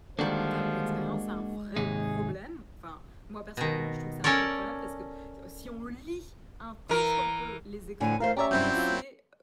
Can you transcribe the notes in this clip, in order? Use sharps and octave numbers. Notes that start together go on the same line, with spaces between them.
D3 D#3 F3 G3 G#3 A#3 D4 F#4
D#2 G#2 C3 D#4 G#4
B2 D#3
C#4 A4 A#4 C#5 D5
E3 A#4
F2 A2 D3 G#5
E3 A3 A#4 C5 F5
C#4 G4 C#5 D5 E5 A#5
G2 C3 F#3 G3 C4 E4 G6
F4